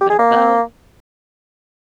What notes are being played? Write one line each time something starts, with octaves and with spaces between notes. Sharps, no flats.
G4
G#4
A#3